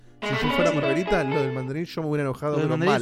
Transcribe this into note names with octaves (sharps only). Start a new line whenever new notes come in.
G#3
A3
B3
C#4
D4
E4
G#4
A4